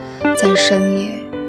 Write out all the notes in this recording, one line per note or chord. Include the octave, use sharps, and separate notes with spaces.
D4
D5
G4
D5